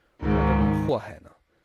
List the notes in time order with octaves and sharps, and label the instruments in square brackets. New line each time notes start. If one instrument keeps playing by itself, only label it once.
[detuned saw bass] C#2 [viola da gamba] G#2 D#3